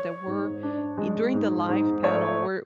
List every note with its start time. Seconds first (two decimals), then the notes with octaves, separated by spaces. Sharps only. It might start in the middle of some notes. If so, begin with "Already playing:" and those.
Already playing: C#5
0.27 G#2
0.63 D4
0.98 G#3
1.33 G#2
1.69 G#2
2.04 A3 C#5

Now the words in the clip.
that were during the live panel, were